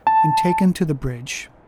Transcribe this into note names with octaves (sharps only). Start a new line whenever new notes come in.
A5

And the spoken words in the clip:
and taken to the bridge